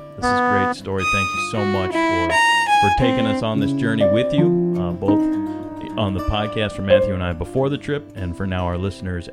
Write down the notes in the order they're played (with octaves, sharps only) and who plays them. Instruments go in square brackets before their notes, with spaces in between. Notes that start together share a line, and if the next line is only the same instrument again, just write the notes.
[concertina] B3
[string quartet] D#6
F#4
E4
A#5
G#5
C4
[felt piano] C#3
D5
F3
D#4
C5